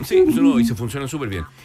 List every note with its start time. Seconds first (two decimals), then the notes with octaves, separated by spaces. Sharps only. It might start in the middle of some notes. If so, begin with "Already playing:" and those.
0.12 F#4
0.26 D#4
0.33 A#3
0.39 C#4
0.53 A#3